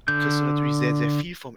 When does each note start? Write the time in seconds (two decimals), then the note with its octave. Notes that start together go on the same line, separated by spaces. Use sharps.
0.08 D3 G6